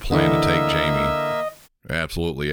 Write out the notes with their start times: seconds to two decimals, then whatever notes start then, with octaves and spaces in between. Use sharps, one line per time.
0.12 D3 E3 A#3 D#5 E5 E6